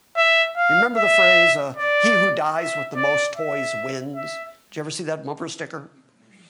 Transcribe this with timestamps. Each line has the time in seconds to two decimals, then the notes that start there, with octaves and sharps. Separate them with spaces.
0.17 E5
0.57 F5
0.96 E5
1.77 D5
2.56 E5
2.96 D5
3.37 E5
4.15 E5